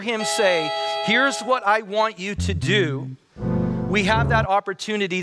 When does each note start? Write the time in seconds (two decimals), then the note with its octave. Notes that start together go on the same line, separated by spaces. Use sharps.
0.19 G#4 E5
2.38 F2
2.62 C3
3.38 G1 G#2 B2 F3 A3 B3
4.08 D2 G2 C#3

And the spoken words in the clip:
Him say, Here's what I want you to do we have that opportunity